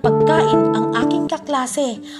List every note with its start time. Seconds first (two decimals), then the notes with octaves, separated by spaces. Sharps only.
0.04 D3 A4
0.07 A3
0.20 A4
0.37 A4
0.53 E4
1.02 D4